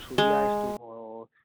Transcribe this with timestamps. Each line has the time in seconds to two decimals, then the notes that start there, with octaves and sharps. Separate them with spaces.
0.18 G#3